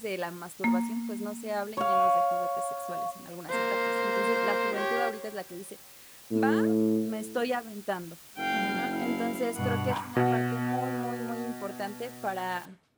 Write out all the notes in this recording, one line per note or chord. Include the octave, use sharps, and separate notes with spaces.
A#3
C#5 F5
A#3 C5
G4 C#5
A2
F#1 F5 G5
E4 F5
G2 B2 F#5
B2 F#5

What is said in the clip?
de la masturbación, pues no se habla y menos de juguetes sexuales en algunas etapas. Entonces, la juventud ahorita es la que dice, va, me estoy aventando. Entonces, creo que es una parte muy, muy, muy importante para,